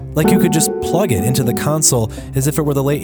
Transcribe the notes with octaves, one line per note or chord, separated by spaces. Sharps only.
G3 G#3 A#3 F#4 A4 F#5